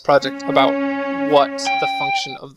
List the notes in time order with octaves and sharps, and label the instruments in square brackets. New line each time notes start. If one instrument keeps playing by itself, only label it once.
[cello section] C#4
[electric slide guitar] G5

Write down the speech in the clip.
project about what the function of